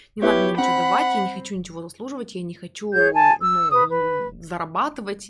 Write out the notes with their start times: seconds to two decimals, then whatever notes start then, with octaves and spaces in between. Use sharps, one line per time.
0.22 B3 E4 G4 B4 C#5
0.58 C4 F#5 B5
2.93 G#4 C#5 G6
3.13 G#5 A5
3.42 E6
3.71 B4 D#6
3.88 B4